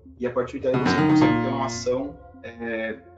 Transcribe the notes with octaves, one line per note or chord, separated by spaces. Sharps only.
B2
F#2
D#3
D#3
A#2